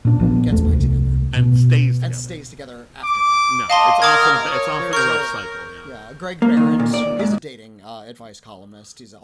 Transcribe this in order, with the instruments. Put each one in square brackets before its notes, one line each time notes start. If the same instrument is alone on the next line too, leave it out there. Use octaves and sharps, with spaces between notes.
[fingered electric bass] A#2 D4
A#1 F3 B3 D4
F1 D#2 A3
C2
B2
[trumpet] D6
[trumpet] D#5 [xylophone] F5 A5 C6
[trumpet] A#4 [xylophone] D6 D#6 G#6
[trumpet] C#5
[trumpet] A#4 [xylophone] C#6 G6
[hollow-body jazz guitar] A#3
D#3
A#2
D5
G#2